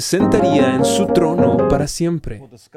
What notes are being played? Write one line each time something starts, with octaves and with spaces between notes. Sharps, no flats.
A#1 G#2 G3 C4 D#4
C#4 F4
C#4
C4
A#3 C#4
A#3 C#4
G1 F2 C3 G3 A#3 C#4
G#4 C5